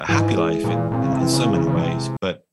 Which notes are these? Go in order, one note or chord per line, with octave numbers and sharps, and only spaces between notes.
G#2 E3
G#3
A#2 E3
A#2 C4
C#3
C3
E3
C#3
G#3
C#3
C#3
C3 E3